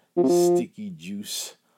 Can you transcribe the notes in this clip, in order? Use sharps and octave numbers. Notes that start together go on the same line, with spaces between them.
F3
C3
F3